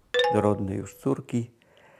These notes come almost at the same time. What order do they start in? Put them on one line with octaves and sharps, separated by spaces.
B4 C5 G#5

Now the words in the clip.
dorodne już córki,